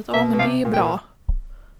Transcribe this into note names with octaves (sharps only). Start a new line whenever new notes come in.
B2 E5
B2
C3 F5
A#2
G5
A#2